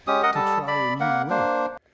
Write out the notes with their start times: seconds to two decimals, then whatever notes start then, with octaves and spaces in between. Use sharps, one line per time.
0.07 G#3 C#4 G4 D#6
0.23 A#4 D#5 F#5 D#6
0.35 G3 A4 A5
0.67 D5 B5
1.00 A#3 A#4 F#5
1.30 A#3 D4 C5